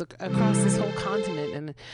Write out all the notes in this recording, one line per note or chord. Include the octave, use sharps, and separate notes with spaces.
C3 E3 G3 A4 C5